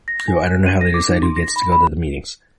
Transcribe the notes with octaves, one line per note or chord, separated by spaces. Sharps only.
A#6
G#5
F#6
D#7
A#6
D6
D#4
C6
A#6
B5
B5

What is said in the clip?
So I don't know how they decide who gets to go to the meetings.